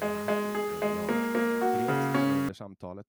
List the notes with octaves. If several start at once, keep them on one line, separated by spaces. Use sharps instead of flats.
G#3
G#3
G#4
G#3
A#3
A#3
F#4
C#3
C#4